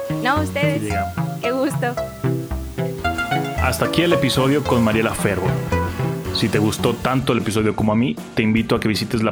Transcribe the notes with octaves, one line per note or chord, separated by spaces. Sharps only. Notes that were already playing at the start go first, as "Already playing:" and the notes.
Already playing: C#5
D#3
F#2
D#3
F2 F5
C#3 E3
F2 E5
C#3 E3
C2 E5
C3 E3
C2
C3 E3
E2 F5
F5
C#3 E3 F#5
F5
E2 E5
C#3 E3 D5
F2 C#5
D3
F2 C5
D3
F2
C3 E3
F2 B4
C3 E3
F#2
D3
F#2